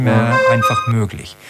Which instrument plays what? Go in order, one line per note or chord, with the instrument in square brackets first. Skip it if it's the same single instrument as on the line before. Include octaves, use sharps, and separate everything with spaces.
[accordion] A2
C5
D#6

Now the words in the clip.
mehr einfach möglich.